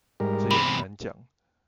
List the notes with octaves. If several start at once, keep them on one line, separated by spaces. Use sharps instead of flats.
G#2 G3 A#4
E2 C3 B5